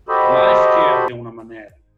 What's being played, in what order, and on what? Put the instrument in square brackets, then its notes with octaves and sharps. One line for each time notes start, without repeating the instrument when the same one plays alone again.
[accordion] F#4 G4 A4 C5 D#5 B5